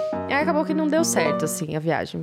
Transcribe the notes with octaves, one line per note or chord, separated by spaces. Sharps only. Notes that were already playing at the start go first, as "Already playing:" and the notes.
Already playing: D#5
F#2
F#3
F#3
A#2
B4
F#3 D5